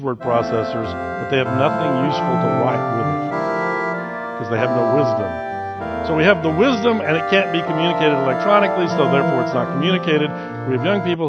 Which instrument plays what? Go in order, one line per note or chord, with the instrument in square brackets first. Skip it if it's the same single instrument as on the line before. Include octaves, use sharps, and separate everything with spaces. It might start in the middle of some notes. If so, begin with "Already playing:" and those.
[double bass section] E2 [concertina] A3 C4 F4 C5 E5
[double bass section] F2 [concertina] G4 C5 F5
[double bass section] G2
[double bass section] A2 [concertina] E4 A4 C5 F5
[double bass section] F3
[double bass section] F3 [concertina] D4 A4 E5 G5
[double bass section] C3
[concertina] G4 D5 F5
[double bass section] D3
[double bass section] F3 [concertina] A3 E4 G4 A#4 E5
[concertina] A#3 F4 A#4 D5
[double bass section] C3 [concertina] A3 C4 E4 G4
[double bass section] A#2
[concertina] G4 D5 G5
[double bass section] G2
[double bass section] E2 [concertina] A3 E4 A#4 F5
[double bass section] F2 [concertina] G4 A#4 F5
[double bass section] G2
[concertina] G4 D5 F5
[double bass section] F3
[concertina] D4 F4 A#4 E5
[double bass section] F3
[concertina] E4 A4 D5 F5
[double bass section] G3
[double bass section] F3 [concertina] E4 A#4 F5
[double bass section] E3
[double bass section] F3 [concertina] C4 G4 D5 G5
[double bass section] F3
[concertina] A#3 D4 A4
[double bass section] A#2
[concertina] E4 A#4 F5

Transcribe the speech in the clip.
word processors, but they have nothing useful to write with it because they have no wisdom. So we have the wisdom, and it can't be communicated electronically, so therefore it's not communicated. We have young people